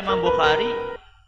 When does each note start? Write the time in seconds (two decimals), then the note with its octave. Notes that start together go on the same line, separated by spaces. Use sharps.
0.09 A#4
0.26 B4
0.43 A#4